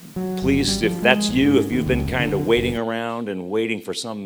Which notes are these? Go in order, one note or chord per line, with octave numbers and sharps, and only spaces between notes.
F#3
G1
G3
F3
G#3
A#1
G#2
D#2
C#2
F1
D3
F#1